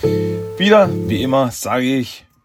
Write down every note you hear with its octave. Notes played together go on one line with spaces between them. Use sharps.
G#2 F3 A4
G#2 F3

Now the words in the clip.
Wieder, wie immer, sage ich,